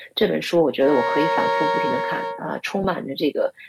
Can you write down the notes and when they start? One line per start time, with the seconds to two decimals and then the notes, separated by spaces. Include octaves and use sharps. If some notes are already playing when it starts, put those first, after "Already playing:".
0.85 A#4 C#5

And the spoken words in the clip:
这本书我觉得我可以反复不停的看啊，充满着这个